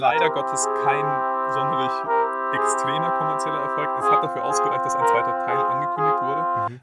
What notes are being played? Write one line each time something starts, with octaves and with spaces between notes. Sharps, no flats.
C4 E4 G4 A#4
G#4
C4 E4 G4 A#4
G#4
C4 F4 G#4
G#4
A#4
G#4
C4 F4 G#4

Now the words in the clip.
leider Gottes kein sonderlich extremer kommerzieller Erfolg. Es hat dafür ausgereicht, dass ein zweiter Teil angekündigt wurde. Mhm.